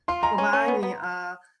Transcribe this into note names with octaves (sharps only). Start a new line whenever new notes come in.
F4 C6
G#3 A#5
C#4
C#4
B3
B3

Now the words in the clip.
chování a,